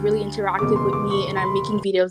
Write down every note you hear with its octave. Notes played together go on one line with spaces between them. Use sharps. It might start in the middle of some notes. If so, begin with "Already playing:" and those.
Already playing: D2 D3 G3
F#1 E2 B2 G#3 D6
C6
D6
C#6
C6
B5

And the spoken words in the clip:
really interactive with me and I'm making videos